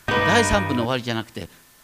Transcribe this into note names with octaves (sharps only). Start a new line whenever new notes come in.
G2 D#4 G4 B4